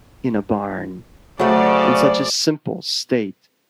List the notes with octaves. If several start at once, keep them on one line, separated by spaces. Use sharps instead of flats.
C#3 F#3 A3 C5 D5 E5 F#5